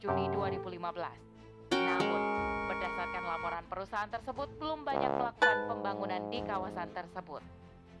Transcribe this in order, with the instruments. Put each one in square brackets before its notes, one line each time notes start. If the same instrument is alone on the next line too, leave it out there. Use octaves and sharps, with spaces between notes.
[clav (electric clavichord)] F#2 C3 [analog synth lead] G4
[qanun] C#4 F#4 G5 [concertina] A#4 C#6
[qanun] G#3
[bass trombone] C#2
[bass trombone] G#2 [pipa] B4 A5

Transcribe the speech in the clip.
Juni 2015. Namun, berdasarkan laporan perusahaan tersebut belum banyak melakukan pembangunan di kawasan tersebut.